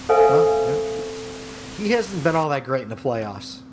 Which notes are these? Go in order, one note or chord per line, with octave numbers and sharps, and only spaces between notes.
A4 B4 C5 E5 F5 G#5